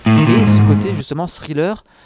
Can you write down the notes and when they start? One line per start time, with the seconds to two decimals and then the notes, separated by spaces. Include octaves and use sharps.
0.06 A2
0.17 D#3
0.27 A#2
0.37 G#2
0.47 G#2